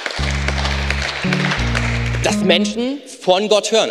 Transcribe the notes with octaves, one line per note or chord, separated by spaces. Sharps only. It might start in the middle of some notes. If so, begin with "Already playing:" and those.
C#2
D3 F#3
A#1 A#2
G#3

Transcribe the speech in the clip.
Dass Menschen von Gott hören.